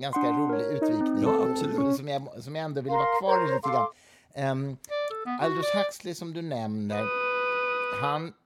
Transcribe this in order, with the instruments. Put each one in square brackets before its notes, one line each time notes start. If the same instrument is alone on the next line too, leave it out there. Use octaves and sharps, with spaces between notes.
[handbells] D4 F#5 C6
A#4 C#5
[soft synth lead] D#4
[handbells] C4
[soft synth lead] A4
[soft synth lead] C#4 [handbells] C#6
[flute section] A#4 F5 C6
A#4 C5 C#5 A#5
A4 F5 C6 D6
[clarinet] D5
A4
B3
F#4
D5
[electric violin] B4 D#6